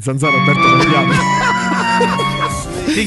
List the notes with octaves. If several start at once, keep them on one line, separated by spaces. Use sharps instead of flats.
C#3 F#3 C#6
C#3 E3 G3 D6
C#3 F#3 C#6
C#3 G3 B5
A#2 F#3
A#2 F#3 A#5
C#3 G3 C#6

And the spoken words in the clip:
zanzare Alberto non lo chiami. Ti